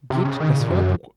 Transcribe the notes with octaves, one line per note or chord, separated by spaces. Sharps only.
C3
C#3
D#3
C#3
A#2
F#2